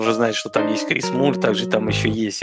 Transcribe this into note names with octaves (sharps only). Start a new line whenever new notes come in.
D#5
D4 D#4 C5
F#3 A#4
G#1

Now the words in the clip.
уже знает, что там есть Крис Мур, также там еще есть,